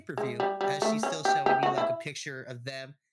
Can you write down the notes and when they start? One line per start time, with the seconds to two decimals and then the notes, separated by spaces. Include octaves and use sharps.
0.18 G#3
0.40 G3
0.61 G3
0.82 A3
1.03 C#4
1.25 G4
1.46 G4
1.63 F#4
1.78 E4